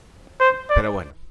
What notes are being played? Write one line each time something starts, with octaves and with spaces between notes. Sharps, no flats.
C5
D5